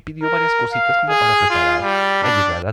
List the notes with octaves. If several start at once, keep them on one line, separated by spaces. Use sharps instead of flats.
A#4
F5
G#4
F4
G3
D4